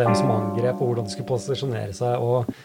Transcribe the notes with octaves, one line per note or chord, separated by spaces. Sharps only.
F#3 G3 D4 F4 G4 D5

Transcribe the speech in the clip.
hvem som angrep, og hvordan de skulle posisjonere seg, og